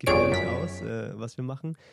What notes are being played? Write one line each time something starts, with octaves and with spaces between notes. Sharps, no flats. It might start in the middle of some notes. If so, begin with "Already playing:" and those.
G1 F2 G#4 C#5 D5 D7
F#2 B6